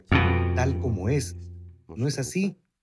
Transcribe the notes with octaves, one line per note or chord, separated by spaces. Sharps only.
F2 B2